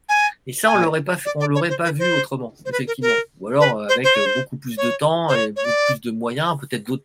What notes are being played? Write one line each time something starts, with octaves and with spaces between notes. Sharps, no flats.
G#5
G#5
D5
D5
C#5
C5
B4
C5
C5
B4
A#4
A#4
B4
C5
C5
C#5
C5
C#5
C5
C#5
C#5
D5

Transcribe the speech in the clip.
Et ça, on l'aurait pas, on l'aurait pas vu autrement, effectivement. Ou alors euh, avec beaucoup plus de temps et beaucoup plus de moyens, peut-être d'autres